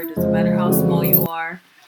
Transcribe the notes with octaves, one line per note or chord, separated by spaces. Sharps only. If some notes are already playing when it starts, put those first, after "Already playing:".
Already playing: E4
F2 C#3 F3 G#3
F2 C#3 E3 G3 F#4